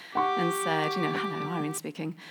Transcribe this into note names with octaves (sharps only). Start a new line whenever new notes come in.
G4 F#5 C#6 D6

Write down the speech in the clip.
and said, you know, hello, Irene speaking.